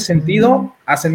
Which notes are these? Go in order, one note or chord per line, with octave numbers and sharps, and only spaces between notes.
D#3
G3 C4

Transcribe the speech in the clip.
sentido hacen